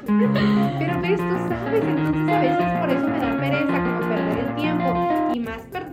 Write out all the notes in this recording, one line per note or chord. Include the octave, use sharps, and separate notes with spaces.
G#3
C#3
G#3
C#3
C#3
F3
F3
F3
A#2
A#2
C#4
D#3
D#3
D#3
F4
F4
F3
A#2
C#4
A#2
C#4
C#3
C#4
F3
A#3
F3
C#4
A#2
A#2
F3
F4
F4
D#4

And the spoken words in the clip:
Pero ves, tú sabes, entonces a veces por eso me da pereza como perder el tiempo y más